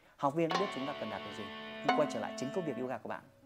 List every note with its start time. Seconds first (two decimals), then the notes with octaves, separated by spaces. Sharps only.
0.51 F#3 A3 C4 F#4
1.89 C4 F#5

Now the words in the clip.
Học viên biết chúng ta cần đạt được gì, nhưng quay trở lại chính công việc yoga của bạn,